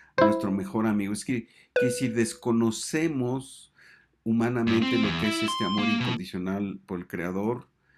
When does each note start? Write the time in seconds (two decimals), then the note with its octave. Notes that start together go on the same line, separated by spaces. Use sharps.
0.18 E4 C5
1.76 B4
4.67 G2
4.82 C4
5.03 E2
5.24 E4
5.48 C6
5.79 A#3
6.00 B2